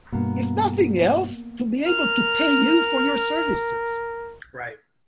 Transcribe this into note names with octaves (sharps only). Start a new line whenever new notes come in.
G2 B2 A#3 B3
A#4 F6